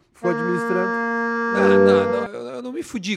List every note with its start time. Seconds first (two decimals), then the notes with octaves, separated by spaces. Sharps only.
0.23 A#3
1.48 G2